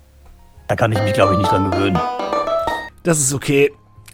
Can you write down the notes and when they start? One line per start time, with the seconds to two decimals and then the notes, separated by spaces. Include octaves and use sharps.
0.95 C4
1.23 D5
1.44 A4
1.72 F4
1.95 B3
2.19 G3
2.33 D5
2.47 E5
2.67 A#5